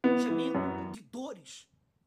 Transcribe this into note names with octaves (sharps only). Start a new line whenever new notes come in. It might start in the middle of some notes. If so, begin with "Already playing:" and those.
E3 B3
E3
F#2